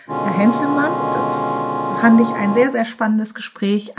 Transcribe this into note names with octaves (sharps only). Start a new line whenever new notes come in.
B2 D3 D#3 G#3 C#4 F4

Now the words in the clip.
Henselmann. Das fand ich ein sehr, sehr spannendes Gespräch.